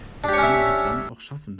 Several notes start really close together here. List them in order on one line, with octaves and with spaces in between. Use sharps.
D4 G4 C#5 C#4 E5